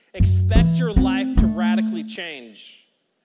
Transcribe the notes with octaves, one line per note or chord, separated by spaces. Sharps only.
F#2
E3
C4
A3